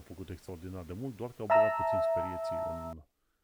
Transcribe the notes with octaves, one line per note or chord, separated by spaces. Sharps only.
E5 A5 A#5 E6